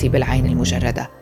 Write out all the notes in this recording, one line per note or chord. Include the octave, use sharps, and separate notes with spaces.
E1
F#1
E2
F2
E1